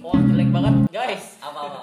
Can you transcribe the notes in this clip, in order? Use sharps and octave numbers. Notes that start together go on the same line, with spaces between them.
C3 F3 G#3 C#4
C3 F3 G#3 C#4